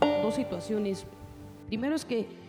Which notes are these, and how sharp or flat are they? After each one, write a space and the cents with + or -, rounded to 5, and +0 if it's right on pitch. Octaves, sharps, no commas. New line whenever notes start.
D4 +0 A#5 +0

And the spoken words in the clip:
dos situaciones. Primero es que